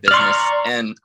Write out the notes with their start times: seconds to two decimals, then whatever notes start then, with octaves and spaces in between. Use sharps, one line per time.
0.08 F6
0.11 D5
0.14 C6
0.17 C#6
0.20 A#5